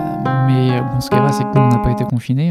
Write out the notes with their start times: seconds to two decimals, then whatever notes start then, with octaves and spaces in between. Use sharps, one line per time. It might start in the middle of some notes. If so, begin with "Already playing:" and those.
Already playing: D#3 F4
0.25 C4
0.69 C#4
1.12 G#3
1.56 G#3